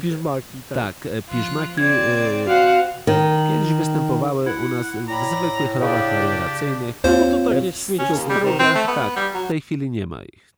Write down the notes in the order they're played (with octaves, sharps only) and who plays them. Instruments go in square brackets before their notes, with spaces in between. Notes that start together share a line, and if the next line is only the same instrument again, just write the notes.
[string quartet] F3 F4 F#6
[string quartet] C#3 C4 D5 [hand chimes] G#6
[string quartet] C4 [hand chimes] F#4 [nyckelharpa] F5 F#5
[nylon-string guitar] D#3
[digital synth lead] E4 [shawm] F#5
[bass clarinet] A2 [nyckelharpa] D5 B5 [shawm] A#5
[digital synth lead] C#3 [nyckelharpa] D4 D5 [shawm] G4
[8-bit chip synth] D#2 C5 [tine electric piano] C4 F4 C#5
[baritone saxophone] C#4
D#2
G3
D#3
C4
A3
B3
G3
F#3